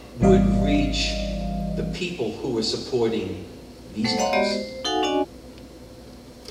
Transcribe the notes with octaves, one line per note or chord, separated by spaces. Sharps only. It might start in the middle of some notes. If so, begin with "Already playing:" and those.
G#1 E3 G3 D5 D#5 F5
G3 A3 A4 C5 F#5
C#5 D#5 F5 F#5 A#5 C6
G#3 B3 F#4 G4 D5 D#5
C5
D#4 F#4 A4 F5 F#5 G#5
C#4 D4 F#4 D5 D#5 G#5